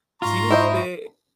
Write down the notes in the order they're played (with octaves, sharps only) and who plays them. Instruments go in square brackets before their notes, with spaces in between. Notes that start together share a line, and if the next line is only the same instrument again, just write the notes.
[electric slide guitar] G#2 F4 [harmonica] A#5 C6 C#6
[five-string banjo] E4 C5 D#5